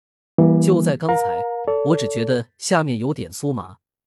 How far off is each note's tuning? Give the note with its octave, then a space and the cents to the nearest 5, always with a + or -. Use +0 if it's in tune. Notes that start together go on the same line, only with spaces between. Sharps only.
E3 +0 G3 +0 A#3 +35
A#4 +25 F5 +35 A#5 +0
A4 +10 D5 -45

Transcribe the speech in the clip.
：“就在刚才，我只觉得下面有点酥麻，